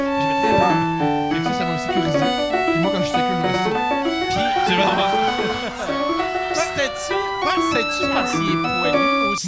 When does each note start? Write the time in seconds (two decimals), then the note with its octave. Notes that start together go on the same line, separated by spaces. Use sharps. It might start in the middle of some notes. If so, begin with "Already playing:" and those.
Already playing: C#4
0.08 A5
0.43 A3
0.52 G3
0.61 F#3
0.70 E3
1.00 D3 G5
1.31 E3 F#5
1.46 B3
1.61 E5
1.89 F#4 F#5
1.97 E4
2.05 D4
2.14 C#4
2.22 B3 F#5
2.38 D4
2.53 F#4 E5
2.68 E4
2.83 D4 F#5
2.98 D4
3.14 B3 F#5
3.44 F#3 F#5
3.54 F#3
3.65 A3
3.75 B3 A5
3.91 C#4
4.05 E4 F#5
4.21 F#4
4.36 D4 G5
4.56 F#4
4.66 A3 A5
4.78 G3
4.86 F#3
4.97 G3 G5
5.13 A3
5.28 B3 F#5
5.39 A3
5.49 B3
5.89 C#4 C#6
5.99 D4
6.09 E4
6.19 F#4 E5
6.34 F#4
6.50 F#4
6.80 D5
7.11 G4 B5
7.42 F#4 C#6
7.57 E4
7.72 D4 E6
8.03 C#4
8.18 B3
8.33 E3 D6
8.48 E3
8.64 B3 E6
8.84 D4
8.93 C#4 D6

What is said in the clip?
J'avais très peur. Fait que ça, ça m'a sécurisé. Ouais. Puis moi, quand je suis sécure, je me masturbe. Puis, C'est vraiment ça. c'était-tu parce qu'il est poilu aussi?